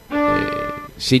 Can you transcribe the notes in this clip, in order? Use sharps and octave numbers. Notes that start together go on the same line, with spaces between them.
D4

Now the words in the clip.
eh, sí